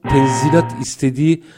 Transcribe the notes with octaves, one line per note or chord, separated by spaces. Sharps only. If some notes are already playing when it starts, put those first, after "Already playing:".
A#2 G4 C5 A#5